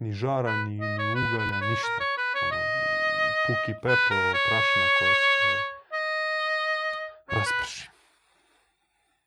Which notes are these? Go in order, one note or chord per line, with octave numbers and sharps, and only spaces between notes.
B4
D#5
C#5
B4
B4
B4
C#5
A#4
C#5
B4
C#5
D#5
B4
A#4
C#5
D#5
C#5
B4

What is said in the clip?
ni žara, ni, ni ugalja, ništa. Ono, puki pepo, prašina koja se rasprši.